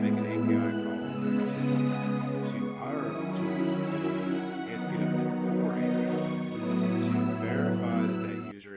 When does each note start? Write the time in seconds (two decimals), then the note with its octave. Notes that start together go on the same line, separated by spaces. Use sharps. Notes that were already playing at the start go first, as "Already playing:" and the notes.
Already playing: A2 G#3 B3 E4
0.09 E6
0.54 F#6
1.00 C#3 G#3 B3 E6
1.46 D#6
2.38 C#6
2.83 D#3 F#3 C#4 E4 D#6
3.30 B5
3.75 E5
4.21 F#5
4.67 D#3 F#3 B3 D#4
5.58 D#5
6.04 C#6
6.49 A2 F#3 B3 E4 D#6
6.95 E6
7.40 F#6
7.86 E6